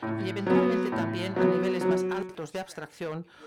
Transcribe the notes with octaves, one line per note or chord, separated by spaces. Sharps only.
A2
F#3 B3
A2
F#3 B3
F#3